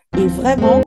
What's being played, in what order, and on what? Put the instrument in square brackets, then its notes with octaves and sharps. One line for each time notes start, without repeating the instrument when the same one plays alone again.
[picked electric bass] D1 F3 C4
[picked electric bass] E2 [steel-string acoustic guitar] G#3 C4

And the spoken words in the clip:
Et vraiment.